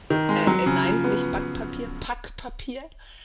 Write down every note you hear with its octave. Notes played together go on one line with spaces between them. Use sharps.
D#3
G#3
F#3
C#3
F3
B3